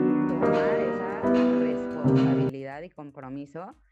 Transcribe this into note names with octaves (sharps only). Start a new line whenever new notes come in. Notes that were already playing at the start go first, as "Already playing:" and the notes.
Already playing: D#3 F#3 B3 D4 F#4
G3 A#3 D#4
G3 B3 E4
C3 D#3 G3 A#3